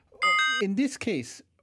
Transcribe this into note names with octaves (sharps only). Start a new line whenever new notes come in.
D#6 C7
G6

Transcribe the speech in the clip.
uh, in this case,